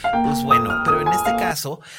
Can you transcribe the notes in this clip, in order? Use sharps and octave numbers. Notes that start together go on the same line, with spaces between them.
F5
A#3 G5
F2 D#6
F6
F2 D#6
G#5
A#3 F5